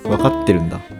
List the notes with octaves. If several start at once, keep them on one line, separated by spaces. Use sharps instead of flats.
A3
F4
E4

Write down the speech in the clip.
分かってるんだ。